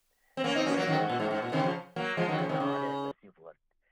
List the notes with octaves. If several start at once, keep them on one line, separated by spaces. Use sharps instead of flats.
C4
A#3 C#4
C4 D#4
A#3 C#4
F#3 A#3
D#3 F#3
G#2
A#2
G#2
G#2
A#2
C3 D#3
C#3 F3
F#3 A#3
F3 G#3
D#3 F#3
C#3 F3
C3 D#3
C#3